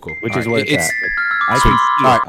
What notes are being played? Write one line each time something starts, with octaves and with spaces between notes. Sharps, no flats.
C7
D7
C7
B6
A6
G#6
F6
E6
D6
B5
C6
E6